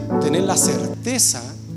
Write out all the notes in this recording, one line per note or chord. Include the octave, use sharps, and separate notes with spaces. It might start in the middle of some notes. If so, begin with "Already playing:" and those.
Already playing: G2
F#3 B3 F#4 A4
G2
F#3 B3 F#4 A4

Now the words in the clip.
tener la certeza